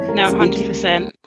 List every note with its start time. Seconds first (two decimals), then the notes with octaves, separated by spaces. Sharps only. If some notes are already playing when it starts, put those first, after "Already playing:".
Already playing: G1 F2 E3 C#5 A5
0.09 A#4
0.26 C#2 C#3 G3 A#3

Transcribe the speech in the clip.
No, 100%.